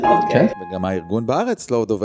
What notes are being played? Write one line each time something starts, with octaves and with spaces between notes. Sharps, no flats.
G#5 C6